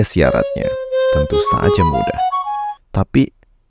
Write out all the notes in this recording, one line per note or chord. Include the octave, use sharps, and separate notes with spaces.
C#5
C5
C5
G#4
C#6
G#4
B5
F5
F#5
C#6
G#5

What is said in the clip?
syaratnya, tentu saja mudah. Tapi,